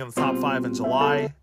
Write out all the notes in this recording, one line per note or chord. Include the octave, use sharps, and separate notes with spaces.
B2 G3 C4 F4 C5
E5
A4